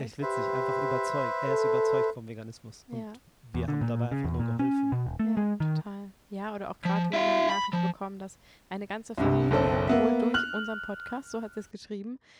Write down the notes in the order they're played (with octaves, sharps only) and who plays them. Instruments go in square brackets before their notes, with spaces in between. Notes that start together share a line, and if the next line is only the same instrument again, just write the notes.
[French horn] G4 [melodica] B4 C5 E5
[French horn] A4
[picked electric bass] E2
D3
A#2
C#3
E2
A#2
C#4
B2
D#1
A3
G#3
D#3
[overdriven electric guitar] F3
E4 F5
B5
F3
[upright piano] C2 G2 C3
F#1 B1 A4 C5
A#3 B3 E5
F6 F#6 F#7